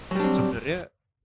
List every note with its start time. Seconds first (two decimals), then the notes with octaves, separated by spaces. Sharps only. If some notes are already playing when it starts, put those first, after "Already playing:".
0.11 F#3
0.15 G3
0.20 D4
0.24 C4